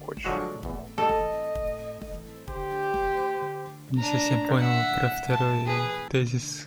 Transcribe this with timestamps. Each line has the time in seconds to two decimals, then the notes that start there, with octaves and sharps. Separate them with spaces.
0.24 D3 F3 F#3 G#3 F#4
0.65 E2
0.98 A4 D#5
2.49 G4 C5
3.97 D4 A#5
4.57 E5 F#5
5.29 A5
5.66 G#4 B4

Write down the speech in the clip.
хочешь. Не совсем как? понял про второй тезис.